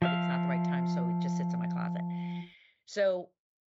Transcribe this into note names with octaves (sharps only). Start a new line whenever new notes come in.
F3 E5 F5